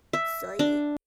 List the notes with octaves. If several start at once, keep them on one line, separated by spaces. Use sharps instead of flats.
E5
D4